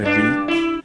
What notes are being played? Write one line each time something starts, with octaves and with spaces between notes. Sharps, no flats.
G2 D4
E4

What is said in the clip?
är lik